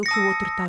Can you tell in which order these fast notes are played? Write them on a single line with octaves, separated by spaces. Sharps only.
C#7 A#6 D#6 A5 E6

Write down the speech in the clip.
o que o outro está